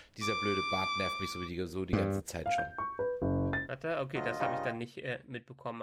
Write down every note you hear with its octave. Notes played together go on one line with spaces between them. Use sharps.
D6
G2
F5
G6
C#6
B4
F#1
A6
D2 F#3 F4 D#5
G2 C#3 D#4 F5 G5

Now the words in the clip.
dieser blöde Bart nervt mich so, die, so die ganze Zeit schon. Hat er? Okay, das habe ich dann nicht äh, mitbekommen.